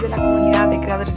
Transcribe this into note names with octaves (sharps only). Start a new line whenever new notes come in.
C4 E4 D#5 E5 G#5 A#5